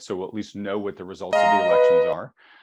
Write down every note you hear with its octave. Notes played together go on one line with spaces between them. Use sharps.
G#3 D#5 F5 A#5
B4